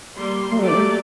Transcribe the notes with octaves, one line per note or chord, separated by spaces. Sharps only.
G3 A#3 C6
F#3 A3 A#3 G4 D5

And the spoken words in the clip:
mm,